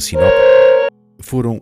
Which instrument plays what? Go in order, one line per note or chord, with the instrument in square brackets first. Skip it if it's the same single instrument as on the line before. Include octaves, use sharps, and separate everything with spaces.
[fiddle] A#4 C#5 [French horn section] C5